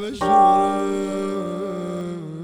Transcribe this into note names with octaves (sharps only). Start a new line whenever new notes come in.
D4 G4 A#4 C#5